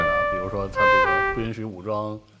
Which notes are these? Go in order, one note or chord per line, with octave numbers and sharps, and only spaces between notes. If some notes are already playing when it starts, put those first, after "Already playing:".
Already playing: D5
C5
G4